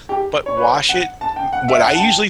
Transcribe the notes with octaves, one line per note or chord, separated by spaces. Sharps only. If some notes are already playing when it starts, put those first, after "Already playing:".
G4
C#5
B4
F#5
A5
G5
F#5
E5
F#5
A5
G5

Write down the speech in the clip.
But wash it. What I usually